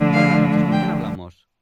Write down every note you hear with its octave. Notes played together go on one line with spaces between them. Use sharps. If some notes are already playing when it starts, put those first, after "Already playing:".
Already playing: D3 F3 A3
F5
G5